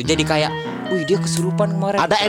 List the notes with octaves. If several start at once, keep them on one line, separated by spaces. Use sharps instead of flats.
D#3
A#4
F#2 B2
D#5
E3